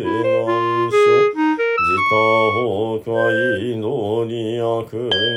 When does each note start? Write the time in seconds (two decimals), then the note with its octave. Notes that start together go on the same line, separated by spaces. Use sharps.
0.04 E4
0.24 C5
0.47 F4
0.92 G#4
1.36 D#4
1.59 A#4
1.78 E6
1.98 C#6
3.13 C5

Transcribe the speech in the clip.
願所自他崩壊の利悪具